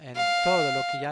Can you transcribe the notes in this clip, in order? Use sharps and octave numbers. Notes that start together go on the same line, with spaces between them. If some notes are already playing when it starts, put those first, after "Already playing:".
F5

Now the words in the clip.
en todo lo que ya